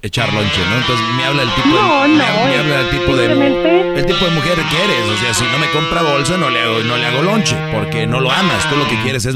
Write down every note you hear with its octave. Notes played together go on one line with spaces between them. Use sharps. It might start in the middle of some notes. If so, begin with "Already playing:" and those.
C#3
D3
E3
D#3
E3
F3
F#3
F3
F#3
F3
G3
D#3
E3
F3
F#3
F3
E3
D#3
F#3
F3
E3
D#3
D3
A2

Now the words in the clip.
echar lonche, ¿no? Entonces me habla el tipo No, de me no, habla, me habla el tipo de simplemente- el tipo de mujer que eres, o sea, si no me compra bolsa no le hago no le hago lonche, porque no lo amas, tú lo que quieres es